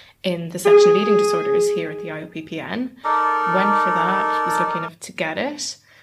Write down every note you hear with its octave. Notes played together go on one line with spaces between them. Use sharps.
G#4
D#4 A4 A#4 D5